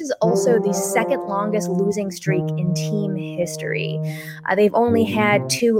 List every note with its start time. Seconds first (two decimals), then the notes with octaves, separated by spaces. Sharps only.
0.23 F3
0.31 G3
0.47 F3
0.52 G3
0.66 F3
0.75 G3
0.90 G3
0.97 F3
2.26 D#3
4.87 G2
5.10 A#2
5.31 C3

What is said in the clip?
is also the second longest losing streak in team history. Uh, they've only had two